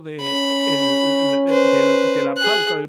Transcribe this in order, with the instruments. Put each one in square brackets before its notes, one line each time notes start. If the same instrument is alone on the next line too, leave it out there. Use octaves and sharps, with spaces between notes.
[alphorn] C#4 [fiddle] B5
[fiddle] B4 C5
G#4 F#6